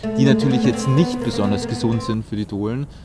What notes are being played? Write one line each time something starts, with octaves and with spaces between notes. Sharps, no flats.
A3
G#3
A#3
B3
C#4
C4
B3
A#3
A#3
B3
A#3
B3
C4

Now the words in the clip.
die natürlich jetzt nicht besonders gesund sind für die Dohlen